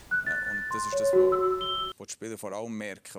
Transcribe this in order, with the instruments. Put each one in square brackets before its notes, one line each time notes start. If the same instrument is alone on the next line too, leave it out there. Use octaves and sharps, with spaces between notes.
[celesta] F#6
A6
C6
C#5
F#4
E6
G7